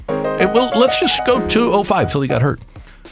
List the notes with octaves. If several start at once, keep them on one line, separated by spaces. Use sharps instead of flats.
D#3 G#3 C4 A#4 C#5
C5 D#5
D#5 F#5
D#5 F#5
C#5 F5
D#5 F#5
F#5
G#5
D#5 F#5
F3 G#3 D#4
D#5 F#5
D#5 F#5